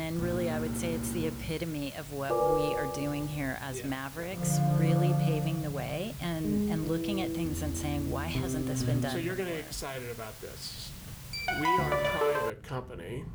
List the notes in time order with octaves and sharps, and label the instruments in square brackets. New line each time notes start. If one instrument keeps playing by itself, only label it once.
[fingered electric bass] C2 A#2
[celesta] F4 A#4 B4 D5 G#5 D6
[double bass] D3 F3
[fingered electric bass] G#3
E3
E2
C3
B2
[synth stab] D7
F#5
B5
D2
D5
D5
A4
C5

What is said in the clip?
And really, I would say it's the epitome of what we are doing here as Yeah. Mavericks, really paving the way and, and looking at things and saying, why hasn't this been done? So you're going to before?" get excited about this. We are a private company.